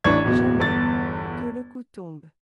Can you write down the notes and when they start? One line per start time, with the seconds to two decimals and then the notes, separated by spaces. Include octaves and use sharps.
0.04 A1 E3 D4 C#6 G#6
0.24 D1 E2 B2
0.59 G1 E2 A6